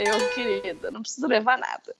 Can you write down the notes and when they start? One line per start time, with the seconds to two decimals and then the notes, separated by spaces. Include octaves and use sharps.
0.06 A5
0.12 G#4
0.19 B4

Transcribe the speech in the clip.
Eu, querida, não preciso levar nada.